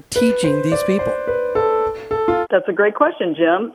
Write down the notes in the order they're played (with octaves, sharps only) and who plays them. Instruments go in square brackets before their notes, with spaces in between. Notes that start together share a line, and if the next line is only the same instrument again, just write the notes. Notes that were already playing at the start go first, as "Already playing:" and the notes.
[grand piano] B4
C5
D5
C5
B4
A4
A4
F4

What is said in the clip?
teaching these people. That's a great question, Jim.